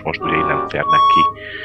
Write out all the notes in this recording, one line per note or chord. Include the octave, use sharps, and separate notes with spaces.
G3 A#3 C#4 F#4 D6
C#6